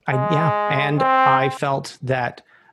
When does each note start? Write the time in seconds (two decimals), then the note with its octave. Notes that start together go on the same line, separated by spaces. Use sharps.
0.11 G#3
0.98 C4